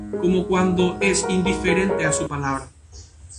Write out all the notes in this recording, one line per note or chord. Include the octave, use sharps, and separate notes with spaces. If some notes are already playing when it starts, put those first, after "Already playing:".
Already playing: G#2
G#3
G#2 F#4
F#4 A#4
F3 G#4 B4
G#4
F#4 A#4
G#2 F#4 A#4
G#4 B4
G#3 A#4 C#5
C#5